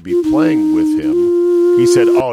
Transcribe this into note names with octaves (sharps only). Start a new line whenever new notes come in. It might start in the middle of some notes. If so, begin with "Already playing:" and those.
F4
D#4
D#4
F4